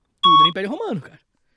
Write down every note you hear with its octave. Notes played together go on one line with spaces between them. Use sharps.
C#6